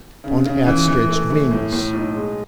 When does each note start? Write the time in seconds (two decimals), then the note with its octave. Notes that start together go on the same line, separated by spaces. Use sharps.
0.24 C#3
0.45 C#3
0.66 E3
0.87 E3
1.09 A3
1.30 A3
1.51 A2
1.72 A2
1.93 B1
2.15 G#3